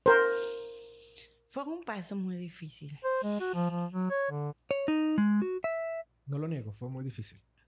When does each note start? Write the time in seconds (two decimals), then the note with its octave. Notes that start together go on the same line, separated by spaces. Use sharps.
0.06 A#4 C5
3.04 C5
3.23 G#3
3.40 F#4
3.54 F3
3.70 F3
3.93 F#3
4.10 C#5
4.31 D3
4.71 C#5
4.88 D#4
5.18 G#3
5.42 F#4
5.64 E5